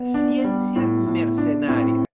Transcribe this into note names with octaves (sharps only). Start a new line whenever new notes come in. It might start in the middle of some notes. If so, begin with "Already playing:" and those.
Already playing: B3
D4
G3
A2
A2
D4
A2 C4